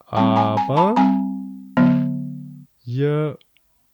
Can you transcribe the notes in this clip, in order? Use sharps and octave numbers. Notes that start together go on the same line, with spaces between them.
G3 C4 G5 A5
G#5 A#5
G#5 A#5
A5 B5
G3 C4 G#5 A#5
D3 F#3 B3